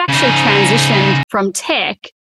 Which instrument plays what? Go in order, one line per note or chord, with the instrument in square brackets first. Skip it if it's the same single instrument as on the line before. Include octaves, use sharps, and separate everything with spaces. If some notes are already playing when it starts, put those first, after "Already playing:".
[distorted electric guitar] C#3 D#4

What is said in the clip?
actually transitioned from tech